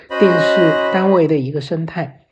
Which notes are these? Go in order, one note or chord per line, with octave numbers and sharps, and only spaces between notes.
C#4 F#4 C5 D#5 B5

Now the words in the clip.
电视单位的一个生态。